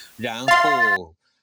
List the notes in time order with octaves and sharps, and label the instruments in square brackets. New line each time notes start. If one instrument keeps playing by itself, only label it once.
[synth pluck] F5 C6 [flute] A6